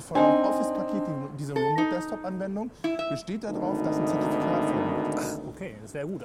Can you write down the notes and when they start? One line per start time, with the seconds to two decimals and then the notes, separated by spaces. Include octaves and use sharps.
0.15 C4 D4 D#4 G#5
1.56 A4
1.78 D#4
2.84 E4
2.99 E5
3.48 G#1 D2 B2 D#4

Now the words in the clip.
von Office-Paket, die, diese Remote-Desktop-Anwendung, besteht darauf, dass ein Zertifikat vorliegt. okay, das wäre gut